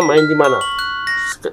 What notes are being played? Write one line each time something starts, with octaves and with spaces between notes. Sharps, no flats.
B6
F6
C#6
F#7
F#6
A#6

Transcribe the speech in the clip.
main di mana. Sek-